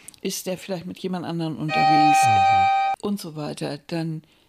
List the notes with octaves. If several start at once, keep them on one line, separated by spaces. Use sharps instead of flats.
D#5 G5